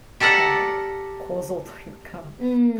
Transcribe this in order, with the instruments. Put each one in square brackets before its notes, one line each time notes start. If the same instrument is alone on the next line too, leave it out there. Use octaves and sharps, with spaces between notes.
[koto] G4 A4 A#4 D5 F#5